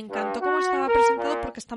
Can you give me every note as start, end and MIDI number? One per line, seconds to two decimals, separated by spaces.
0.10 0.35 43
0.42 0.81 66
0.87 1.11 70
1.17 1.45 46